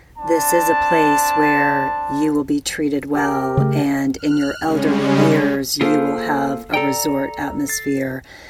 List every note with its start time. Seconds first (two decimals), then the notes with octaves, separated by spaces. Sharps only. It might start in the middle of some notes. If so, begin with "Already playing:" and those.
0.18 C4 D4 A5
3.15 G4 A#4
3.57 C#3 A3
4.14 F6 F#6
4.62 C#3 G3 G#3 C#4
5.81 A#3 F4 G#4 A4 C5 F5
6.74 A4 D5 G5 A#5
7.68 A6 C7